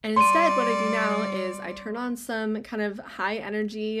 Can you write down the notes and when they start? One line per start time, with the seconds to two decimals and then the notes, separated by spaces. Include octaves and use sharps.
0.16 G3 D5 C6 D#7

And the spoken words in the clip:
And instead, what I do now is I turn on some kind of high energy,